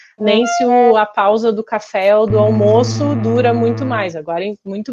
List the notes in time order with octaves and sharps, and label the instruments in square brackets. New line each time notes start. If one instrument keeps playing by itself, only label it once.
[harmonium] A3
F5
B3
[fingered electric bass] A2 A#3